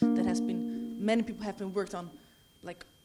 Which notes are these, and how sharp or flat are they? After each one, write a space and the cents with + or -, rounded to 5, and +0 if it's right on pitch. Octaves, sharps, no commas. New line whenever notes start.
A#3 +0 D4 +0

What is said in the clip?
that has been many people have been worked on, like